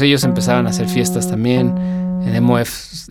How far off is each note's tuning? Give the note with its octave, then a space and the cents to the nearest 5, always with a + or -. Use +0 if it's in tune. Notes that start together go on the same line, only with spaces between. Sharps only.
F#3 -40
F#3 -25